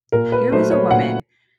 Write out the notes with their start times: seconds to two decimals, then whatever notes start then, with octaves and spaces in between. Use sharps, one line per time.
0.12 A#2 A#4
0.32 B4
0.52 F#3 A3 C5
0.71 C#5
0.91 A#2 F#5